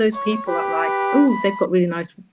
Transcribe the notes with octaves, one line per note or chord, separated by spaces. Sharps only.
C#5
G4 B4
B4
B5